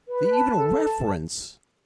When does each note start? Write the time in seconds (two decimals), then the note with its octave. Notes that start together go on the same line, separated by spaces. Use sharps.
0.09 B4
0.32 A5
0.56 A4
0.81 A5